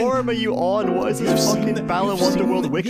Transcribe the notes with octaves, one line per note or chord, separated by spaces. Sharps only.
B2
A#3 C4 F#4
D#3 A3 C4 F4 F#4
F3 B3 C#4 D#4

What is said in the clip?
forum are you on? What is You've this fucking the- Balan you've Wonderworld wiki?